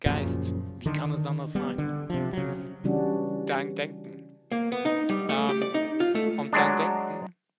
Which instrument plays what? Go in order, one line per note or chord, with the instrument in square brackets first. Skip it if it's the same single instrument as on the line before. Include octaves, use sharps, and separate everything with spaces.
[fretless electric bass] F#2 A#2 C#3 F3
D3 D#3
G3 B3
D3
C3 F3
C#3 F#3
[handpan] C#3 E3 G3 C#4 D4 F#4
[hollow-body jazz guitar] A#3
B3
D#4
G3
A3
G4
D5
D#4
F4
A3
[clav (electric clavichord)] F#3 G#3 D4